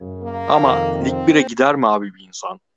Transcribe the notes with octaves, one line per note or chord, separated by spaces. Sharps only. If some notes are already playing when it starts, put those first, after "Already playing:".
Already playing: F#2 C#3
A#3
F2 C3 D#3
C4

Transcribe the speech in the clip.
ama lig 1'e gider mi abi bir insan?